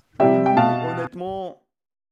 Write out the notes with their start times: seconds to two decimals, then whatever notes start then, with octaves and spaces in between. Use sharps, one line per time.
0.20 C3 G3 E5 G5
0.46 G5
0.57 B2 F5 A5